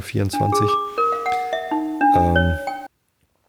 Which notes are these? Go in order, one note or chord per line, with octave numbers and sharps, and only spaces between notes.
D4
G#4
D6
A#4
F5
F#5
E5
D#4
D4
C#5
G5